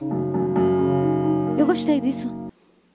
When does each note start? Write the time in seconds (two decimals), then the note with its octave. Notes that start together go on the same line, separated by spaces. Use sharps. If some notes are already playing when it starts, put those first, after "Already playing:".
Already playing: C#3 D#4
0.11 F#2
0.34 F#2
0.56 F#2
0.79 C#3
1.01 D#4
1.24 D#4
1.47 A#3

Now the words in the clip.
Eu gostei disso.